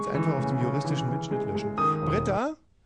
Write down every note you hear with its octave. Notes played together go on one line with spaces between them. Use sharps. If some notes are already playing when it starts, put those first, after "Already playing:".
Already playing: G#3 C#6
E3
C#3
C#3
E3
E3
G#3
G#3
D#3 D#6
E1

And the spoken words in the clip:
es einfach auf dem juristischen Mitschnitt löschen. Britta,